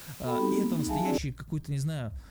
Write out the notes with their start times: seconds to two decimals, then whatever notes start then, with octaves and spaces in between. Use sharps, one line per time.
0.24 B3 F#4 A4 G5 B5
0.39 G3 C4 D#4 G4
0.52 A#3 B3
0.72 D#4
0.88 F#3 G#4 E5 F5 G#5 A5
1.04 C4 D4 E4 F#4 G#4 D5